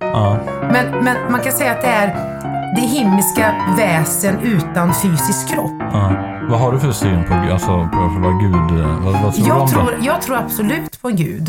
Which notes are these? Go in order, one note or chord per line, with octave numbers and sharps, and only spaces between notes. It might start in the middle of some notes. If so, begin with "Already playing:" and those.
F#3 D#5
D5
C#2
C#5
C#3
D5
F#3 B4
C5
A#1
D5
A#2
D#5
D#5
F3 D5
F5
C#2 E5
C#3 F#5
F5
F#5
D#3 G5
G5
F#3
G#5
A5
G2
A#5
B5
D3 A#5
F3
D2
E3
C2 B5
C3 A#5
D#3 A5
A1
G2
D#3
G#1
G2
F3 G#5
A1 A5
G#2 A#5
F#3 B5
B1 C6
B2 C6
C#3 G#5
F3 A#5
D#2 B5
F#3
D#2
D#3